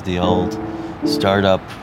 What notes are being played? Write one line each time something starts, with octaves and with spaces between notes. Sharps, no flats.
G#2 E3 A3 E4
E3 A3 D4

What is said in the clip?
the old startup,